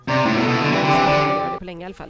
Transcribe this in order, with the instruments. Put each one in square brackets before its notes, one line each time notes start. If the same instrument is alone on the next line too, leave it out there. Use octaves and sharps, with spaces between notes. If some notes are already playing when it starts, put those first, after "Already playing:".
[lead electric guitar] C3 [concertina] D5
[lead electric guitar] A2 [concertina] E4
[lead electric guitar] B2
[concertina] A4
[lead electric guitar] B2
[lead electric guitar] D3 [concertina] E4
[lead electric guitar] E3 [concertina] C4
[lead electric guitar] D3 [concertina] G4
[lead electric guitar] E3
[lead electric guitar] D3 [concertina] D5
[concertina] G4
C4